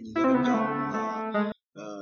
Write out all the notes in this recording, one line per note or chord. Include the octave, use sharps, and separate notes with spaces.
E4
C4
B3
B3
A3
A3
G#3